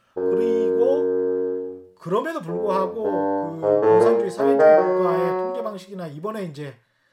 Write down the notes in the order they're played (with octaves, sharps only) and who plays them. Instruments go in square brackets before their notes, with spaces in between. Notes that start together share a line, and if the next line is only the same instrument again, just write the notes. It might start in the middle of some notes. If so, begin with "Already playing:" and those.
[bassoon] F#2
F2
G2
G#2
A2
A#2
C#3
D#3
F#3